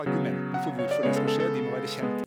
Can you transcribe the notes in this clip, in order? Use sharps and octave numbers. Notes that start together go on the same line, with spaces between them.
C#3 F#3 B3
F#5
C#5
D5
C#3 G#3 B3 C#5
A4
A4
A4
G#3 B3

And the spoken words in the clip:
argumentene for hvorfor det skal skje, de må være kjent.